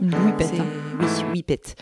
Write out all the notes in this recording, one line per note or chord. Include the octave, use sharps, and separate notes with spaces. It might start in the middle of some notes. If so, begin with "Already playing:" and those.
D3 G#3 B3
G#2 E3 A3 E4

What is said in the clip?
Whippet. Hein. Oui,